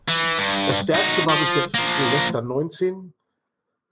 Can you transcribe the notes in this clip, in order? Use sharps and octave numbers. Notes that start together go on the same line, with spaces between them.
E3
G2
D#4 F#4
F3
F3 A#3